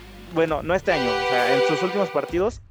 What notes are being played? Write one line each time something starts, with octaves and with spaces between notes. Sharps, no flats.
G4 B4 F#5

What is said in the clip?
bueno, no este año, o sea, en sus últimos partidos.